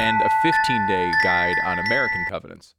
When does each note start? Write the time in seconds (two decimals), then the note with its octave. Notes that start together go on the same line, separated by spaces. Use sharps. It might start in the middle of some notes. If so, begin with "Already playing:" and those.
Already playing: A5 F#6 B6
0.53 A6
1.13 A6
1.20 B6
1.53 A6
1.86 B6